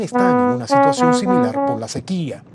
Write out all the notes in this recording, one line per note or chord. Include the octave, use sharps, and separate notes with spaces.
B3
C#4
B3
B3
C#4